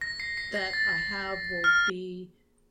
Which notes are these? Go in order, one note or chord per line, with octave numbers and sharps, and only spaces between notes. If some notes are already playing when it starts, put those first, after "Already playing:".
A#6
C7
C7
A#6
A6
F6